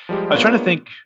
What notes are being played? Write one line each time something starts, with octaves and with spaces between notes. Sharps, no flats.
F3 G3 G#3 G4
G#3 A#3 B3 D4 F4 C#5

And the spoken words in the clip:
i was trying to think